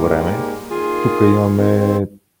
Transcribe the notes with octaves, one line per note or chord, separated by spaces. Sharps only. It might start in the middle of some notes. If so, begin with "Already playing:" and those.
Already playing: G#2 G3 A#3
D#3 A#3 F4 G#4
D#3 G3 C4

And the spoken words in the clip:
време. Тук имаме